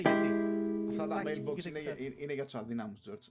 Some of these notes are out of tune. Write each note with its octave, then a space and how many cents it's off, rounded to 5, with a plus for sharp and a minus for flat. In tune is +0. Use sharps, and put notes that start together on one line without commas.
G#3 +0 E4 +0 G4 +0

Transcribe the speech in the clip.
Γιατί; Αυτά τα mailbox είναι, είναι, είναι για τους αδύναμους, George.